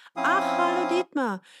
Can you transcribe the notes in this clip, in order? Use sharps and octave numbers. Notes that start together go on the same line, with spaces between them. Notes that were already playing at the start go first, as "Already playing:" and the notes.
F3 C4 C#4 E4 F5 D#6